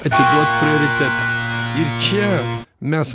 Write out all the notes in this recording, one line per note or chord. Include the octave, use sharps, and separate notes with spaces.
A#2 A#3 E5 G5 C#6 F#6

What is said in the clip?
atiduoti prioritetą. Ir čia mes